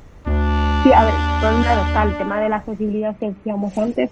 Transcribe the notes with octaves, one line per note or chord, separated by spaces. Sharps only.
D2 D4
D#2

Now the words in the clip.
Sí, a ver, por un lado está el tema de la accesibilidad que decíamos antes,